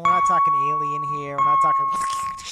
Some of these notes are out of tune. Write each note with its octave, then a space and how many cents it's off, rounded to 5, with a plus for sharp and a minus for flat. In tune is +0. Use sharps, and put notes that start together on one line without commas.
C#6 +10
C#6 -30